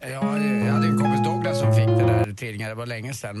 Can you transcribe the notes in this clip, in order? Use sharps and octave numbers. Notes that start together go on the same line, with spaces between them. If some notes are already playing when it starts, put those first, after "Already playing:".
G#3
E7
A#2
E6
G#5
C#5
A2
F4
F2